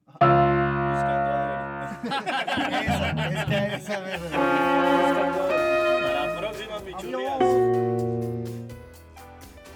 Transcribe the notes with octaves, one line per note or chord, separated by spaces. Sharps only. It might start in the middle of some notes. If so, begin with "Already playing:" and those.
C#2 F4 F5 E6
C4 D4
E2 D3 G3 C4
D#3 A#3
C3 D#3 F3 G#3
F3 C#4
F4 D#5
A#2 F#4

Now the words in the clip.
Ah, Buscando a Dory. esa, es que a esa me refería. Buscando a Dory. Hasta la próxima,